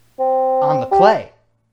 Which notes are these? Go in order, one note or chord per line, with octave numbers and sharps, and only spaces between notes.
C4
G4